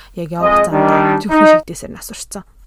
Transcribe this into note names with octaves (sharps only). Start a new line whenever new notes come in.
F2 G#3 D#5
D#3 G3 D4
D#4